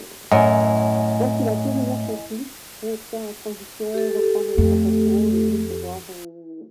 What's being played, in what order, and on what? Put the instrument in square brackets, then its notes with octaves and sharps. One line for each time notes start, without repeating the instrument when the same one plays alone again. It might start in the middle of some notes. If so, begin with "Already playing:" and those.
[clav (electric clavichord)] F#2 [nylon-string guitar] A2 [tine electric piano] D#5 G#5
[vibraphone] G4 A4
[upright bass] F2 [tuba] A3